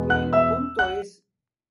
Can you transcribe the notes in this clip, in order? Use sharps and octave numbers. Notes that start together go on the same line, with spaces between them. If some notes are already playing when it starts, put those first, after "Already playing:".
Already playing: E2 B2 G#3 B3
F#5 F#6
E5 E6
F#5 F#6